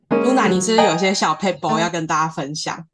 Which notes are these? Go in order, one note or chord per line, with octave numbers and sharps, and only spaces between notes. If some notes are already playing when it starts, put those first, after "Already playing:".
G#3 A#3 C#4
F#3
D#5 G5 G#5 A#5
A3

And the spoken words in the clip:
Luna，你是不是有些小撇步要跟大家分享？